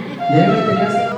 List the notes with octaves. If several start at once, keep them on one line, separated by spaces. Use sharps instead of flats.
F5
E5
F5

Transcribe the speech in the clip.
Y ahí me tenías,